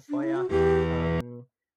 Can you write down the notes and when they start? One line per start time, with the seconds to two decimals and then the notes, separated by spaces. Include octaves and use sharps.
0.09 D4
0.23 E4
0.36 F#4
0.50 E2 E3 G4